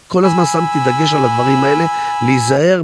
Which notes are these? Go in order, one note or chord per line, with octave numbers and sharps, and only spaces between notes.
G#5 B5 E6